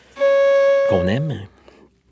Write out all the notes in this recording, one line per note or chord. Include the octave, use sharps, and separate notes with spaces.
C#5